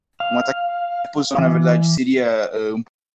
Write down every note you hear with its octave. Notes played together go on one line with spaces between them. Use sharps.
F5
E3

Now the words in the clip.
um ataque posicional, na verdade, seria uh, um